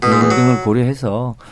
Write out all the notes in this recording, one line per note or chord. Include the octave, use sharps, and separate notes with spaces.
B2
G#2
E2
F#3